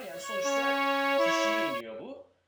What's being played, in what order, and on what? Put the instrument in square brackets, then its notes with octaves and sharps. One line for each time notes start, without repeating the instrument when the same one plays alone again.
[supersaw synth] C#5
[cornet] C#4
E4